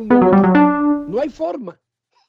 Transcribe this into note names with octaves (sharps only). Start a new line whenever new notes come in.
B3
F#3
G3
F#3
D4